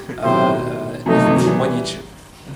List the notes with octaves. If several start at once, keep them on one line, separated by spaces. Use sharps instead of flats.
B2 D#3 F#3 C4 E4 G4 C5
C3 E3 F#3 A3 D#4 A4
B2 D#3
C3 E3
D#3 F#3
E3 G3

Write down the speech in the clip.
呃呃模拟纸。